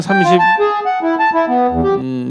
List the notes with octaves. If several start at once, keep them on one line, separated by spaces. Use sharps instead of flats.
G5
F4
A5
G#4
F#5
E4
A5
E4
B3
E2
G4